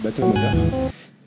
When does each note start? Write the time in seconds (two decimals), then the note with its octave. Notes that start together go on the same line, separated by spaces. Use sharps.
0.22 A#2 F#3 F#4
0.36 G#2 G#5 F#6
0.53 D#2 G#2 E3
0.73 C4